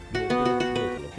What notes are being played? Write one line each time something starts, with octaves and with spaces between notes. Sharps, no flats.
F#4
B3
F#4
F#4
B4